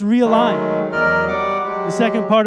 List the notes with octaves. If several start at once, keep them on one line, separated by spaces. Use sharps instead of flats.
D#3 F#3 G#3 A3
E2 F#3 A#4 D5 D#5 F6
G3 D5 F#5 D6
F#3 G#3 G4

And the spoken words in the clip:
realign. The second part